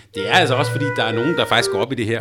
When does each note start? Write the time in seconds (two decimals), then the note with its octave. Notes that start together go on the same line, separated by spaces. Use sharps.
0.15 A#2 A#4
0.47 B4
0.78 B4
1.10 A#4
1.58 G4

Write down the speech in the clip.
Det er altså også, fordi der er nogen, der faktisk går op i det her